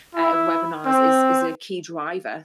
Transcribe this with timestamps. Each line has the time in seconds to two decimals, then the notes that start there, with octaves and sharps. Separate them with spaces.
0.14 E4
0.85 C4